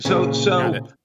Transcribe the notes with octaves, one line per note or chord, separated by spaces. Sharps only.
A#2 C#3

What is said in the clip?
So, so